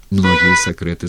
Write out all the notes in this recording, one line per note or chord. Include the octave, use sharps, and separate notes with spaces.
B4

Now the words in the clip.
многія сакрэты